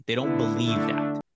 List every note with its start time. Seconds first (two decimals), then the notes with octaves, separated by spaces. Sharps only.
0.20 D3 B3 D4 E4
0.64 D3 A3 D4